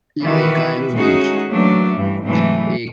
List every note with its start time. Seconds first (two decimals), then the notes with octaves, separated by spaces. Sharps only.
0.22 D#3 E3 F#4 B4
0.95 G#3 A3 C#4 D#4 F#4 G#4
1.50 E3 F#3 A3 A#3 C#4 D4
1.94 G2 E3
2.23 G#2 C3 E3 F#3 G#3 A3